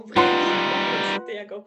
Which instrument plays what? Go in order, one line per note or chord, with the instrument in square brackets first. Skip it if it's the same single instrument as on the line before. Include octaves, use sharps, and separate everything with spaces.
[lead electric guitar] G3 D#4 [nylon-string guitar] F4 [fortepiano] B4 F#5 C6